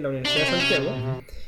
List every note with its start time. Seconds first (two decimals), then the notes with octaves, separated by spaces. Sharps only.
0.25 C3 D4
0.36 C#4
0.48 C4
0.60 C#4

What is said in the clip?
la Universidad de Santiago, Ujú.